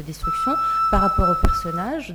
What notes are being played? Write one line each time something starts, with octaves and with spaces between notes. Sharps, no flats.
E6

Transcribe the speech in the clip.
destruction, par rapport au personnage,